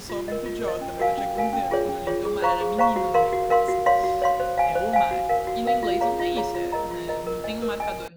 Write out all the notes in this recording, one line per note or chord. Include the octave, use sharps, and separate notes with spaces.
F4
A#4 D#5
F4
A#4 D#5
C#4
F#4 A#4 F5 G#5
C#4
F#4 A#4 F5 G#5
C#4
F4 G#4 C#5
C#4
F4 G#4 C#5
G#4
C5 F5 A#5 C#6
G#4
C5 F5 A#5 C#6
F#4
A#4 F5 C6
F#4
A#4 F5 C6
F#4
C#5 F5 C6
F#4
C#5 F5 C6
C5
F5 G#5
C5
F5 G#5
F#4
A#4 F5
F#4
A#4 F5
F4
G#4 C#5 F5 A#5
F4
G#4 C#5 F5 A#5
F4
A#4 D#5 A#5
F4
A#4 D#5 A#5
A#4
D#5 G#5
A#4
D#5 G#5